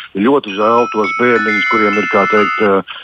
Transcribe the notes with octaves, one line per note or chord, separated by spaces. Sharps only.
D#7
E6
D#7
C#7
F#6
A6
C7
E6
F6
E7
D6
D#6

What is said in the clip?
ļoti žēl tos bērniņus, kuriem ir teikt, eh,